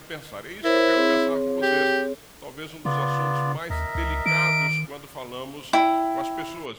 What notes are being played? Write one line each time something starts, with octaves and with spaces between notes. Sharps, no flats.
E4 A#4 C5 C#5
C4 G#4 C#5
G4
C#3 B3 F4 D5
D#2 A#4 D#5 E5
C#2
D#3 D7
E4 G5